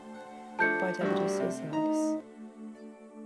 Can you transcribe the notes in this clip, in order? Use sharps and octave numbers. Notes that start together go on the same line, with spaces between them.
F3 A3 D4 A5 G6 C#7
C2 G2 G3 F#4
C3
D#4 A#5